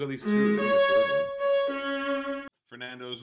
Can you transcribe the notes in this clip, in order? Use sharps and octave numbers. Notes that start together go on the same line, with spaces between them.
G#3
C#5
C#5
C#4